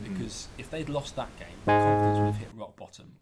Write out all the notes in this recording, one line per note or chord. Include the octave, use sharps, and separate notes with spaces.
G#2 G#3 G#5